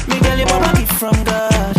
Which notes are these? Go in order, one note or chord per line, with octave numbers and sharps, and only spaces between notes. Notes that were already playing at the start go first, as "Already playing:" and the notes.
C5
F#3
F4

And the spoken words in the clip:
Me girl, you borrow gift from God.